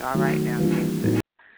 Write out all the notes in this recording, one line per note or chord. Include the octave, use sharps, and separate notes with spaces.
D#3 F#3 A3
E3 G3 A#3 D4 F4
A2 F#3 B3 D#4